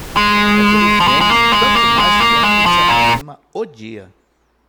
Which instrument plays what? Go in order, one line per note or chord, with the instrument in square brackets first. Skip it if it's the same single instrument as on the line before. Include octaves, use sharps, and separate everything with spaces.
[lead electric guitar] G#3
F3
G#3
G#3
A#3
G#3
A#3
G#3
A#3
G#3
F3
A#2